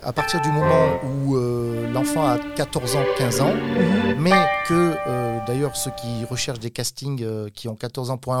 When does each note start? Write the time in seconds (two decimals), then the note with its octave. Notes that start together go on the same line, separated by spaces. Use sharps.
0.19 A4 G5 A5
0.61 F2 C3 C5
1.61 D4
2.74 G4 B4 C#5 D5 C6
3.25 C#3 A#3 D4 F#4 C#5 F6
3.57 G2 A#3 B4 A5 A6
4.31 D5 G5 D6 A6 A#6 C7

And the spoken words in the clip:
À partir du moment où euh, l'enfant a 14 ans, 15 ans, mhm. mais que euh, d'ailleurs ceux qui recherchent des castings qui ont 14 ans pour un